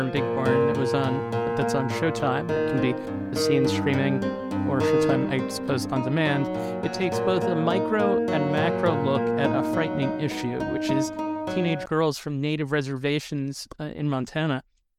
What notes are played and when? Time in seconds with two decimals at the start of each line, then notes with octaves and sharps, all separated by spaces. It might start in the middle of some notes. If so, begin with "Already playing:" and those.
Already playing: F3 A#3
0.16 A#2
0.45 A#2
0.75 A#2
1.04 A#2
1.32 A#2
1.61 A#3
1.90 A#2
2.20 A#2
2.49 D#3
2.77 C4
3.07 G2
3.36 D#3
3.64 G2
3.93 G3
4.22 C4
4.51 G2
4.80 D#3
5.09 G3
5.39 C4
5.68 G2
5.96 D#4
6.25 F#3
6.54 A#2
6.83 F#3
7.12 A#2
7.41 A#3
7.70 D#4
8.00 A#3
8.28 F#3
8.57 A#2
8.86 A#2
9.15 A#3
9.45 D#4
9.73 F#3
10.02 D#4
10.31 B3
10.60 D#4
10.89 D#4
11.19 D#4
11.47 F#3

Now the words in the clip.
in Big Horn that was on that's on Showtime that can be seen streaming or Showtime, I suppose, on demand. It takes both a micro and macro look at a frightening issue, which is teenage girls from native reservations uh, in Montana